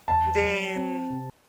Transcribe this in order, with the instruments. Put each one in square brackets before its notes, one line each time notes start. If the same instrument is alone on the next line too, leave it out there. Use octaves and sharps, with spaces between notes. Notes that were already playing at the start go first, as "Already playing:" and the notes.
[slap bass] E2 [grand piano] A5
[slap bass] F#3
C4
C3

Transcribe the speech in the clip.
de,